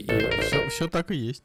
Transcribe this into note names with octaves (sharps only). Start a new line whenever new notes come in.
A1 A4
A1 C5
A#4
A1 C5
A1 A#4